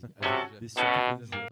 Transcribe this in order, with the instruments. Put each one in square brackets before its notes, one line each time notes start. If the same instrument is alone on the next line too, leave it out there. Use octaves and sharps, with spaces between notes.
[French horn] C3 [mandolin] C#4 F#4 A4
[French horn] B2 [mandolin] C#4 F#4 A4
[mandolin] A#3